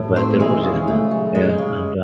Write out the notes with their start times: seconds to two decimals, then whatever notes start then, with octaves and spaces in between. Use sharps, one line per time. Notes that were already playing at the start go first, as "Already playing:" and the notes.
Already playing: A2
0.16 A3 C4 C5
0.40 E3 G#3 G#4
0.63 C#3
0.88 A3
1.11 F#3
1.35 G#3
1.58 C#3